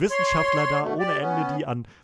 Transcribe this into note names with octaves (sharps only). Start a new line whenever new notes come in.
C#5 C6
B2 D3 A3
G4 D5
B3 C#4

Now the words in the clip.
Wissenschaftler da ohne Ende, die an